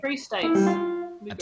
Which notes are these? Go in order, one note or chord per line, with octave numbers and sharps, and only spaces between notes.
E4
G3
F4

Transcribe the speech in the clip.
Three states. Be great.